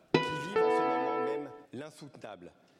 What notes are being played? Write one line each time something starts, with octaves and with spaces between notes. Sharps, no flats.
B4
B3 E4 A4